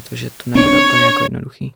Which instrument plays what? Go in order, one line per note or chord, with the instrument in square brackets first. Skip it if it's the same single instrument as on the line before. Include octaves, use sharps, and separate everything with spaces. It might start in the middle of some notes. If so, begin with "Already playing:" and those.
[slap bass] C4 D4 [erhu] C#5